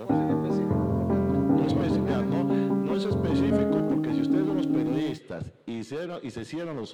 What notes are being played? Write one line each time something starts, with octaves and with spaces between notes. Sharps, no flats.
D#2
D#2
G3
F1
F1
G3
C#3
D#2
F1
G3
G3
C#3
G3
G3
G3
F1
C#4
G#3
D#3
D#3
C#4
D#3
C#4
D#3
D#3